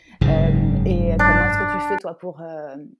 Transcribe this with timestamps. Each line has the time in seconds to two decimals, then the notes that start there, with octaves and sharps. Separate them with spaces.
0.21 F#1 G#2 C#3
1.19 D4